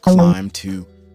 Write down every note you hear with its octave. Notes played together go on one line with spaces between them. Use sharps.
F#3
F3